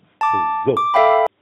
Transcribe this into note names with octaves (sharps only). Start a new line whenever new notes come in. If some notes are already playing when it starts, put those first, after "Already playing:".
A5 D6
D6
A4 E5 F5 G5 B5